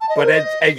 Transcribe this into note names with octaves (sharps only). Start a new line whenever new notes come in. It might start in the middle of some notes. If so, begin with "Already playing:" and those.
A5
D#5
A#4
C5
D#5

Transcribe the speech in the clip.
But as, as